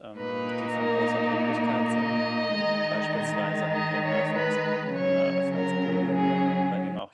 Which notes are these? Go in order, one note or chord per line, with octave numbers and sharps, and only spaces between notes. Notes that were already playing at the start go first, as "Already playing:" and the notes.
A#2 A#3 D#4 B4
A#4
D#5
D#3 G#3 D#4
D#5
C#5
B4
C#3 F#3 C#4 C#5
A#4
G#4